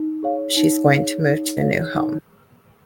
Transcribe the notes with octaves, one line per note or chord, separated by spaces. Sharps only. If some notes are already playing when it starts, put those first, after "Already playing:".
Already playing: D#4
G#4 C#5 F5
D#4
G#4 C#5 F5
D#4
G#4 C#5 F5
D#4